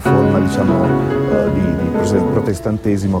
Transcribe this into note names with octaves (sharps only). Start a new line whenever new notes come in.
C#3 F#4
G#3
G#3
B3
C#3 E4
C#3
F#4
C#3
G#4
C#3
G#3
C#3
G#3
B3
G#3 A4
B3
A4
C#3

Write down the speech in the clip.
forma diciamo, uh, di, di, protestantesimo